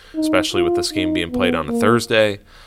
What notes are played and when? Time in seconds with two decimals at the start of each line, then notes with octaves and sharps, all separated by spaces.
0.15 D#4
0.54 F4
0.92 D#4
1.30 B3
1.68 A#3